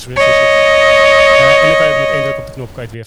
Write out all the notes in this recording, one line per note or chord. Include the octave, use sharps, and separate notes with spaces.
C#5 D#5